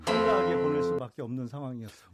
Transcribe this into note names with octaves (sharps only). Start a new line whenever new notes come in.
F2 C4 B5